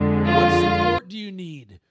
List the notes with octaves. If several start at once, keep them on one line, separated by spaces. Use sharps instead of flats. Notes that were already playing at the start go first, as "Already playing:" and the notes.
Already playing: F2 D3 G#3
F4